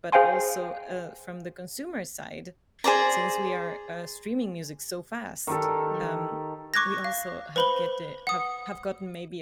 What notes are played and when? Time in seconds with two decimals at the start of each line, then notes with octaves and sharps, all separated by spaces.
0.12 G#4 C5 F5 G5 G#5 C6
2.84 G#4 C5 D5 A#5
5.47 D#3 G4 A4
6.74 C#6 D6 F#6 G#6 A#6
7.04 F5
7.56 B4 C5 B5 F#7 G7
8.27 F#5 D#6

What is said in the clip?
but also uh, from the consumer side, since we are uh, streaming music so fast, Yeah. um, we also have get to, have have gotten maybe